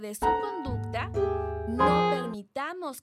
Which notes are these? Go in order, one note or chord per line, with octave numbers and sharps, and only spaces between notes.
D4 D#4 A4 F#5 A#5
D#2 G#2
G4 G#4 E5
F2 C4 G#4 A#4 C5 C#5 C6